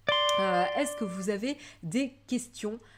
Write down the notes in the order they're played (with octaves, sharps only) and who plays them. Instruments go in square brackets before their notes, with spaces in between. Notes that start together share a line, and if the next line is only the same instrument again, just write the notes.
[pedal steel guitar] D5 C6